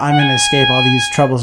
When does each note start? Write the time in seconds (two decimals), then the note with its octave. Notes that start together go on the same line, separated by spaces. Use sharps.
0.10 F#5
0.19 G#5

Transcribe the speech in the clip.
I'm going to escape all these troubles